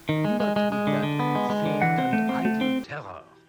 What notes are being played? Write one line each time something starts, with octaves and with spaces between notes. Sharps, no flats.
D#3
G#3
G#3
G#3
G#3
D3
D3
B3
G#3
G#3
D3
E3 F#5
C4
A3
C4
A3
C4